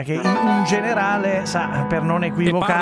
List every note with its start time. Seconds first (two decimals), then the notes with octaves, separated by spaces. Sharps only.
0.24 B3 D5
0.35 A5
0.46 B3 F#5
0.57 G#5
0.68 F3 F#5
0.89 G#2
1.11 B3
1.33 G#1
1.54 B3
1.76 B3